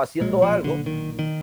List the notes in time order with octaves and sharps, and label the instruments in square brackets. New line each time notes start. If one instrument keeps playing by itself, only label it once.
[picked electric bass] B1 A#2 G#3
F3
D3
D#3
D#3